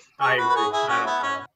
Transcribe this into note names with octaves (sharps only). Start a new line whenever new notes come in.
G#4 C#5
F#4 B4
B4
G#4 C#5
E4 G#4
C#4 F#4
B3 E4
C#4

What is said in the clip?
I agree. I don't. I don't.